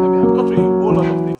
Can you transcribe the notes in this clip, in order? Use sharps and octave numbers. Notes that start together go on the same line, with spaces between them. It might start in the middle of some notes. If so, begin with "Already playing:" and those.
Already playing: F#3 C#4
A#3
F#3
E3